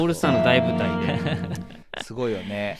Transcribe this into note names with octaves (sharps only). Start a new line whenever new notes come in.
F#2 D#3 F3 A#3 E5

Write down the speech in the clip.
オールスターの大舞台で。すごいよね。